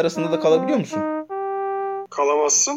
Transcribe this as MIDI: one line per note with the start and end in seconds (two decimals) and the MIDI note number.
0.15 0.46 63
0.50 0.76 60
0.92 1.20 63
1.30 2.02 67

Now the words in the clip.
arasında da kalabiliyor musun? Kalamazsın.